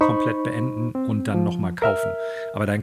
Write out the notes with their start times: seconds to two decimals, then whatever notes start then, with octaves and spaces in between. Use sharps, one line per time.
0.01 D#4 C5 B5 C#6
0.95 C4
1.34 F3
1.82 A#4 E5 F6